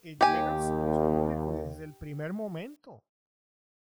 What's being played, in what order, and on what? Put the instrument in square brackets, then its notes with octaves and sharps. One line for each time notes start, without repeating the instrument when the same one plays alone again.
[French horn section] D#2 [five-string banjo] G4 G#5